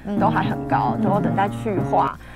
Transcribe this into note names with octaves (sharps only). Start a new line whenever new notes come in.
A#2 D#3
C#3
C#3
A#2
C#3
A#2
C#3